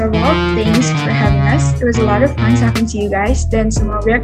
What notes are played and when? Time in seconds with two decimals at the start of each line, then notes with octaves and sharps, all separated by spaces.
0.13 E3
0.23 F3
0.66 E3
0.81 D#3
0.95 D3
1.09 C#3
1.94 B2
2.38 A#2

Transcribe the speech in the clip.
of all, thanks for having us. It was a lot of fun talking to you guys. Dan semoga